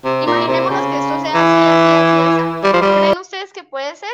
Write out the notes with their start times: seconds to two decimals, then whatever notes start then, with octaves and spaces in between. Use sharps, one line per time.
0.05 C3
0.26 A#2
0.48 C3
0.70 C#3
1.34 E3
2.64 G3
2.73 F3
2.82 G3